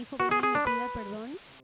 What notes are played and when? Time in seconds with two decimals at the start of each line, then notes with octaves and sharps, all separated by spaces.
0.20 F#4
0.31 G#4
0.43 G#4
0.55 D4
0.67 B4